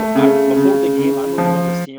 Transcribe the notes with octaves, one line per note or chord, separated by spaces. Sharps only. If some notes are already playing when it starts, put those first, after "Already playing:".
Already playing: A3
C#3
C#3
C#3
F3